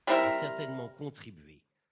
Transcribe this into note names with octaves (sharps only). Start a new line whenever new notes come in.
G3 C4 E4 A#4